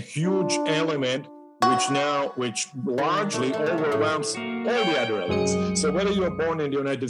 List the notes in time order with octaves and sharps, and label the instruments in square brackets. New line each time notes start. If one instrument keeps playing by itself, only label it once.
[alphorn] D4 [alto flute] F4
[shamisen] F#4
[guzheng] D#3
D4
A3
A3
C3
F#3
A2
[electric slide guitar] A#3 F#4
[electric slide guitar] C#5 [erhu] G5
[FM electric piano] C2 F#2 G#3 D#6 C#7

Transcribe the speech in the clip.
huge element which now, which largely overwhelms all the other elements. So whether you're born in the United